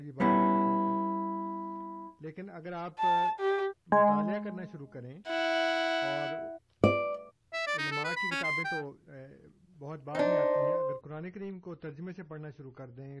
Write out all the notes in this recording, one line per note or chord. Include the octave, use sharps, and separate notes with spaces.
G3 B3 C#4 E4
A5
G4
G#3
E4 F#5
D5
E5
D5
D#4
A4
B4
B5
C#4
C6
G5
D4 D#4 C5